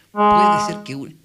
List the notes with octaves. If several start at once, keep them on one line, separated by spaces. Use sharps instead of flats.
G#3